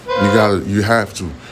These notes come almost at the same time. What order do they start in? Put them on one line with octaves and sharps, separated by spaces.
B4 C5 F5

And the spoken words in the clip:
You gotta, you have to.